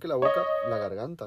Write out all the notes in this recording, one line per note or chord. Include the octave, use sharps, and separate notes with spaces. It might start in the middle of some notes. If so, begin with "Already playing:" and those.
C#5 D#5